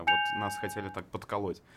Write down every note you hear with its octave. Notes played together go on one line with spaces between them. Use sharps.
G#5 G6 C#7 F7